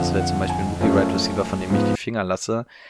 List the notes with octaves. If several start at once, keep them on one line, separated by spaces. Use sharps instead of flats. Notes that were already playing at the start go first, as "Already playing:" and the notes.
Already playing: F2 D3 F3 F#5
F#5
G#5
F#2 F3 A3 C#4
G#2 F3 B3